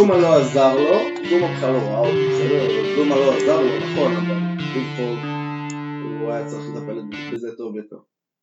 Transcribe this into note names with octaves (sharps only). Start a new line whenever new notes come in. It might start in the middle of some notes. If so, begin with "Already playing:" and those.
Already playing: E5
E3
D3
C#4
D4 F4
D4
G3
C#3
E3 G4
D3
C#3
D3
G3
A3
G3
F3
E3
D3 G4
C#3
D3 F4
E3
F3 E4
D3
D4
D3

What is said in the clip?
זומה לא עזר לו, זומה בכלל לא ראה אותו, בסדר? אבל זומה לא עזר לו, נכון, אבל פיקפורד, הוא היה צריך לטפל בזה טוב יותר.